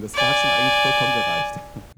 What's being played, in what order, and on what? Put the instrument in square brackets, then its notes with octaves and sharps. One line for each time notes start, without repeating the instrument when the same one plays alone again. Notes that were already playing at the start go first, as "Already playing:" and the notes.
[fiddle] D5 G#5